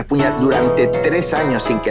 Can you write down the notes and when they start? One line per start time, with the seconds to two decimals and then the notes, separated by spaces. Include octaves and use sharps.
0.19 D3 D4 E4 F#4 A4
0.52 B2 E3 G#3 D#4
0.93 F#3 F4
1.36 D#4 E4 F#4 C5 D5
1.65 E4 G#4 D5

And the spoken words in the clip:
Espuña durante tres años sin que